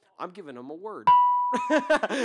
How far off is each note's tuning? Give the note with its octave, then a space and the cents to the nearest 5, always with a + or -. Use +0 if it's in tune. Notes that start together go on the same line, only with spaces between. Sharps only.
B5 -5